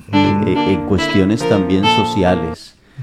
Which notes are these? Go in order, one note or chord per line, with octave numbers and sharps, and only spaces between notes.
D3 D4
A#3 D4
D3 E4
F3 A#4
A#2 A4
A#3